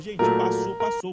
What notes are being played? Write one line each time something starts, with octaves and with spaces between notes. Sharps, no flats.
A#2 F#3 A3 A#4
A#4